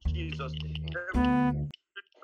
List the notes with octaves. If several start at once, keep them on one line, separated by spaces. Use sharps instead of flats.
D#2
D2 B3